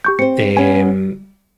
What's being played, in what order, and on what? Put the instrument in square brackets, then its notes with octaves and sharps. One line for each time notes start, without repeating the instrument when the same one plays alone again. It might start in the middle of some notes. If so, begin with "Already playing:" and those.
[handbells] G4 C#6 G6
[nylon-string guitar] C4 C5 [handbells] C#7
[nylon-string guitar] B3 C#4 [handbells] G#5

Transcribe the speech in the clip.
em,